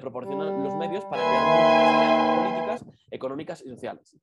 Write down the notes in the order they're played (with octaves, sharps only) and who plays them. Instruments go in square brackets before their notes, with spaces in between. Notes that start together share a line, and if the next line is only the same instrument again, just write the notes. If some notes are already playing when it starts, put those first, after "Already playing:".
[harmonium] G3
[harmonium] D#2 D#3 B4 [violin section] E5 G#5 C6